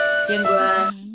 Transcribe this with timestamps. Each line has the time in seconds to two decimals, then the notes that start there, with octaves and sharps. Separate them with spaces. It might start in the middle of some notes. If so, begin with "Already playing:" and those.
Already playing: D5 E5 F#6
0.28 G6
0.36 F#6
0.45 E5 E6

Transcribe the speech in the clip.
yang gue mm -hmm.